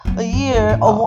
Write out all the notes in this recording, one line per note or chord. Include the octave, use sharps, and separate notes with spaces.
F#3 B3
G2
F2 D#4
A2 D4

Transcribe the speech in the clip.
a year, or Oh.